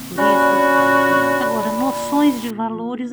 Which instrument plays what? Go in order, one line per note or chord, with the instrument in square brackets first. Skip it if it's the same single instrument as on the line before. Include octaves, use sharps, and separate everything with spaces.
[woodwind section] C#4 F#4 [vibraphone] D5 G#5 B5